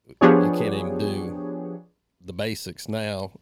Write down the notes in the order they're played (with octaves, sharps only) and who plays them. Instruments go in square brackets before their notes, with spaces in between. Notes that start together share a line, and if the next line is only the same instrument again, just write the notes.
[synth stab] F3 B3 D4 G4 G#4 C#5